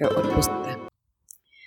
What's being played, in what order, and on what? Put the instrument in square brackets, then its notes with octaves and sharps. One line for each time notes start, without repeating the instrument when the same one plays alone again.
[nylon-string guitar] C5
A4
E4
D4
F#4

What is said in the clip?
odpustte.